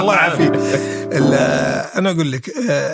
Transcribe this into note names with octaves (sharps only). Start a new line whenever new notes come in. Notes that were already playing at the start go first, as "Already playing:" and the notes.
Already playing: E3 A3 D4
A2 G3 D4 F4
E2 B2 A3 C4